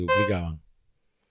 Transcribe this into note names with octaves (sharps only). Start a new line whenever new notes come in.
C5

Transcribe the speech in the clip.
duplicaban.